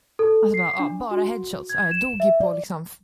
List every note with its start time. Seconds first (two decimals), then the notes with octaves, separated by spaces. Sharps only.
0.19 A4
0.54 C7
0.79 D4
1.11 F#4
1.69 G#6
1.91 E7
2.20 E5
2.41 D5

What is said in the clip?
Alltså bara, ja, bara headshots. Ja, jag dog ju på liksom